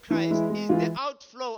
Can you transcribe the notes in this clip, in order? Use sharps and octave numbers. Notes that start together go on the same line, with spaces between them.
E3
G#3 E4
G#3
E3 F4